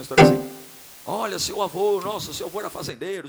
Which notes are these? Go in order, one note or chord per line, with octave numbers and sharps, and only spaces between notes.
D3 B3 C4 F4 G4 B4